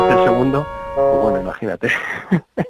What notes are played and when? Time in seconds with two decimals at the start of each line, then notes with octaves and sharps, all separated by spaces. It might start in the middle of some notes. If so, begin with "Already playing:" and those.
Already playing: F#3 A#4 C#5
0.97 C#3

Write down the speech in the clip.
a ser el segundo, pues bueno, imagínate.